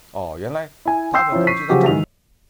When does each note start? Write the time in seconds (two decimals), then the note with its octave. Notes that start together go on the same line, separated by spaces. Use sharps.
0.85 E4 G#5
1.14 G5 C6 E6 G6 C7
1.32 F3 C#4 E4
1.47 C#6 B6 C7 D#7
1.70 C#3 F3 F#3 F#4 G4
1.86 G#2 D#3 E3 F7